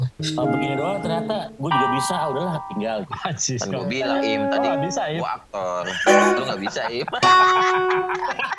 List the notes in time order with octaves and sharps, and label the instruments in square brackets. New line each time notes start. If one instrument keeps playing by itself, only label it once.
[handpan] D#3
C#3 G#4 F5
A3
[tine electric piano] G5 A#5 B5 D6 G6
[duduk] C#4
[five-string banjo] E3 D5 G5 [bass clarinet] G#3 [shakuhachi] F#4
[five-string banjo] F4 D#5
[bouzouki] F#4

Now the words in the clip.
eh, begini doang ternyata gue juga bisa, ah, udahlah tinggal. Kan gue bilang im tadi gak bisa ya? gue aktor lu nggak bisa im